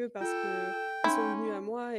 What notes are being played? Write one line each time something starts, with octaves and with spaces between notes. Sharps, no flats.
F4 A4 G5
C#4 D#4 E4 C6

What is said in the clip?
eux parce que ils sont venus à moi